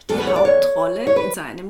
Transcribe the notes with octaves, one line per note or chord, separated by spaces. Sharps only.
E2 D3 G3 B3 A4
B4
C#5
D5
C#5
C#5
B4